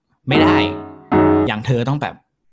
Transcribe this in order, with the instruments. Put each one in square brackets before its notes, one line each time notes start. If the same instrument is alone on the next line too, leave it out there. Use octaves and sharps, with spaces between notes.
[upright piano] F#2 D#3 G#3 D#4 F#4
F#2 D#3 G#3 D#4 F#4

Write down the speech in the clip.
ไม่ได้อย่างเธอต้องแบบ